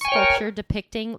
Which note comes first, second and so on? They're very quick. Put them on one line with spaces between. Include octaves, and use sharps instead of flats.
C#6 G#5 G5 C#5 A#4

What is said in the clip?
sculpture depicting